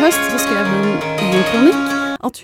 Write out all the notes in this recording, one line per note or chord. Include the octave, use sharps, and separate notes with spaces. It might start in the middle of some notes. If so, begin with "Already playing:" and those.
Already playing: F3 F4 G#4 D#5
C#4 C#5
C#4
D#5
C#4
D#3
F4
D#3
F3 D#5
F3 C#5
D#5
C#4
C#4
C#4